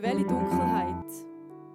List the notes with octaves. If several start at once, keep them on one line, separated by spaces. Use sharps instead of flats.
G3
G3
F2
G3
F2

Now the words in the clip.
welche Dunkelheit